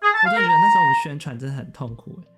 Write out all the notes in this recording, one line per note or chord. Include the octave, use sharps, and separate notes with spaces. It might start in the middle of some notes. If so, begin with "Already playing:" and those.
G#4
A5
F5
A#4
A#5